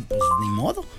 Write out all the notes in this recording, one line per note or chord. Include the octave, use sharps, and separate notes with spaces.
C5
D6
C6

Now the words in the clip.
pues ni modo.